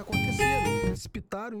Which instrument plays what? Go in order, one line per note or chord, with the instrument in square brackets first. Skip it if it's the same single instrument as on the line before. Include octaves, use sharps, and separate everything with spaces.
[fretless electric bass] F#2 A2 C#3 [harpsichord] G5
[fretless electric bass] F#1 [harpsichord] G#4 A5
[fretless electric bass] G#2 [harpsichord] A#4
[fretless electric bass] A#1 F3 F#3